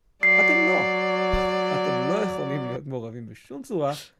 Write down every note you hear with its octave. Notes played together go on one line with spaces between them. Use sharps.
F#3 D5 C7